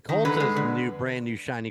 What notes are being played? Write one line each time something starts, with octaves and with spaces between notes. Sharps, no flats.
D#3
D3 B4
G#3
D3